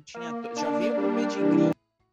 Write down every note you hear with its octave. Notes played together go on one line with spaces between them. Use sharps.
A#3
D4
G3
E3